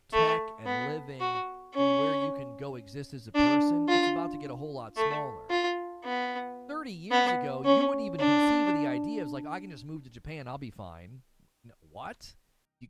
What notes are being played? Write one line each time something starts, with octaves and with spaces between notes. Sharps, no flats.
A3
B3
F#4
C#4
D4
F4
A3
F4
B3
B3
C#4
D4